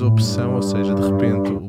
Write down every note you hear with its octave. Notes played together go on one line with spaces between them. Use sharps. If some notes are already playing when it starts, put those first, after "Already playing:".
Already playing: A2
G2